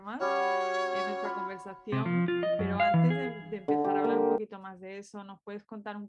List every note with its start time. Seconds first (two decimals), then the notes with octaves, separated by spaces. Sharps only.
0.20 G3 C#4 F#4 C#5
1.24 F4 B5
1.92 C3
2.06 F3
2.28 F4
2.43 D#5
2.59 F#2
2.80 F5
2.94 E3
3.10 G#4
3.68 D3
3.84 G4
4.04 A#3